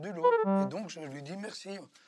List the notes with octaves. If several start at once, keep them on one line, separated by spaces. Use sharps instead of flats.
B4
A#4
A4
G3